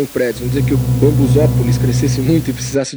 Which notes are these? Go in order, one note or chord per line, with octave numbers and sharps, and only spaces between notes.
C2 B2